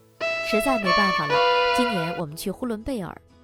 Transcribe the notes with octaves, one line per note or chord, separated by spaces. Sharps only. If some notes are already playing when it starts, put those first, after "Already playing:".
E5
D5 C#6
B4 F5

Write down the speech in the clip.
实在没办法了，今年我们去呼伦贝尔，